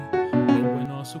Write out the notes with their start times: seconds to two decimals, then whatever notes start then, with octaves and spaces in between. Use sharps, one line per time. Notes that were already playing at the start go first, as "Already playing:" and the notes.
0.13 F#4
0.33 B2 D4
0.48 C#4
0.63 B3